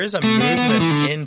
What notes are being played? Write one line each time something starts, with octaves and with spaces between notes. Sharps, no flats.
A3
B3
B3
A3
E3
D3